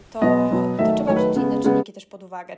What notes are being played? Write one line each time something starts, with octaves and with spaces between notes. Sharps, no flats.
B2 F#3 B3 D#5
B2 F#3 B3
D#3 F#3 A3 E5
D#3 F#3 A3 C#5
B4
C#3 G#3 B3
C#3 G#3 B3